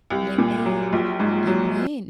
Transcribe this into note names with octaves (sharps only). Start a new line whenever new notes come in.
C2
A#2
F#3
A#1
G#2
F#3